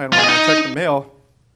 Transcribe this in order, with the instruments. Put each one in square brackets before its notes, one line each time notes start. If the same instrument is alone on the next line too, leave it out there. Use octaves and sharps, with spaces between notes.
[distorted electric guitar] F4
G#4
D#5
D#4